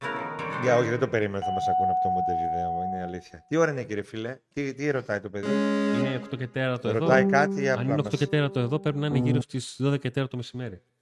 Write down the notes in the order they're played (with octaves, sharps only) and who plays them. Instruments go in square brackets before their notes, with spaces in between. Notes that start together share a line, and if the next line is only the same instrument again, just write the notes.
[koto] C#3 A3 B3 E4 A#4
D#3 F3
D#3 G3 C4 G4 C#5
D4 G4 A4 C5
D3 D#3 D#4
C4 C5
[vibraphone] F#5
[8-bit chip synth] G#3 C#4
[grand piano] G3 G4
B2